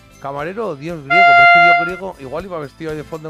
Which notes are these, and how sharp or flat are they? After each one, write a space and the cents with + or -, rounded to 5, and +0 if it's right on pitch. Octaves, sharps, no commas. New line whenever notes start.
F5 -5